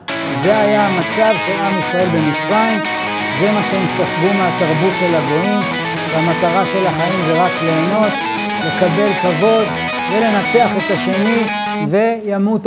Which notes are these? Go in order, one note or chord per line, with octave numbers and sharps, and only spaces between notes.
C#4 E4
C#3
C#4 F#4
F#4
C#3
G#4
D#4 E4
F#4
A2
E4
D#4 E4
F#4
D#4
G#4
E3
D#4
B3
A2
D#3
D#4
D#4 F#4
D#4
D#4 F#4
F#4
G#2
G#4
D#4 F#4
E4
D#3
F#4
B3 G#4
F#4
B2 G#4
F#3
D#4
F#3 F#4
B2
D#4
F#3
E3 A4
B3
A2
B3
E3 C#5
B4
E3
A4
D#4 G#4
A4
A2
A4
B3 A4
B3
E4 B4
D#3
E4 B4
C#5
B3
D#5
B3 B4
C#5
F#3
D#5
C#4
G#3
C#4 F#5
G#5
E4 A5
G#3 G#5
G#5
A2
F#5
G#3
C#4
F#3 G#5
A5
B3 D#5
E5
E2 D#5
E2
B3
D#5
B3
G#5
F#3 A5
G#5
B3
E5
D#3 F#5
G#3
D#4 E5
B3
G#3 C#5
B4
G#3
A4
G#3 G#5
G#3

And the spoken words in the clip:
זה היה המצב של עם ישראל במצרים, זה מה שהם ספגו מהתרבות של הגויים, שהמטרה של החיים זה רק ליהנות, לקבל כבוד ולנצח את השני וימות